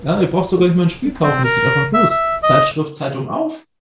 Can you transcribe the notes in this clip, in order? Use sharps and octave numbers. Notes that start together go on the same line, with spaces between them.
C4
A#4
E5
E5
D#5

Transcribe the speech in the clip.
Ja, ihr braucht sogar nicht mal ein Spiel kaufen, das geht einfach los. Zeitschrift, Zeitung auf,